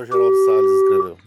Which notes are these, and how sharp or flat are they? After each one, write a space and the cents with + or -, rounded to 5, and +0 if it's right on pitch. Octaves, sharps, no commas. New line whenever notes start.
G4 -30